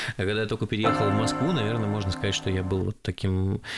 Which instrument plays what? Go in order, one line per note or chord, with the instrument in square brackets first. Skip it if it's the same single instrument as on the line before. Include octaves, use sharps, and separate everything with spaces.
[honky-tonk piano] G#1 C4 D4 F5 E6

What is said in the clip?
А когда я только переехал в Москву, наверное, можно сказать, что я был вот таким